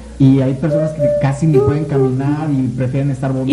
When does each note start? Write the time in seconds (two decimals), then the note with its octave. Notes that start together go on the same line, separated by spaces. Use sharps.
0.70 D5
0.79 D#5
0.99 D5
1.53 G4
1.60 G#4
1.94 G#4
2.00 G4
2.25 D4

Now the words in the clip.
y hay personas que casi ni pueden caminar y prefieren estar vomitando.